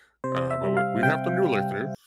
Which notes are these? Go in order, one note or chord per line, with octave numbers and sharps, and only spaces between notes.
C3 C5
E5
G3
F5
C3 G5
G3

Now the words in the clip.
uh, but we have some new listeners.